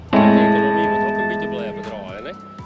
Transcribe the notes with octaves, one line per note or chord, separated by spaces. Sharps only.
A2 G#3 C4 C#5 A5